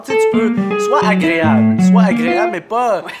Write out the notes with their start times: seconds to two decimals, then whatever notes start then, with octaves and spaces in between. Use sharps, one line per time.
0.10 A4
0.34 A#3
0.57 G3
0.71 G#4
1.02 F#3
1.23 E4
1.44 A2
1.79 F#3
2.11 A#3
2.28 F4